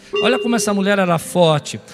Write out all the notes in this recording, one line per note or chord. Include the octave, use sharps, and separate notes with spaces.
G4 G#4 F7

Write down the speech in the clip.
Olha como essa mulher era forte.